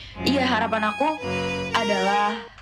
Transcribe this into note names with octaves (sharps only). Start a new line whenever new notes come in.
F#2 F3 G#3
G#5
F#2 C#3 F#3 A#3 B4
A#4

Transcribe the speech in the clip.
Iya harapan aku adalah